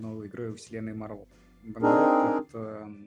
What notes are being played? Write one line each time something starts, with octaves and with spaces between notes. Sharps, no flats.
C4 D4 D#4 G#4 A#4